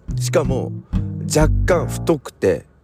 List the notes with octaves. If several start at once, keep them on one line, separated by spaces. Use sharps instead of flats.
B2 D4
A2 F3
G2 D#3
G1
A#1 D#3